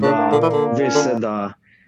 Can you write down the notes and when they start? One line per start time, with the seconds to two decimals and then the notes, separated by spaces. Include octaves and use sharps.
0.01 C#3 D4
0.17 A#3
0.32 A#2 D3
0.42 E3
0.48 D3 A#3
0.63 A#2
0.79 C#4
0.94 A#2 D3